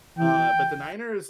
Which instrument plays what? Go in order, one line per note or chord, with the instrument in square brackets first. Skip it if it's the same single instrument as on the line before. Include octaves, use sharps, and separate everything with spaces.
[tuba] E3 [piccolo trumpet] G5